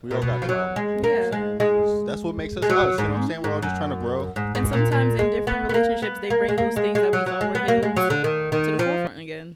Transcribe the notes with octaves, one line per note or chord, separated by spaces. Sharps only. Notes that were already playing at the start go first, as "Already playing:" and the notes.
A#2
B2
F3
F#3
G#3
A#3
G#3
G#3
G#3
F#3
G#2
G#2
F#2
G#2
G#2
A#2
A#2
G#3
B3
B3
A#3
B3
A#3
G#3
A#3
G#3
G#3
F#3
F#3
G#3
B3
A#3
G#3
F#3
D3
D#3
D#3
F3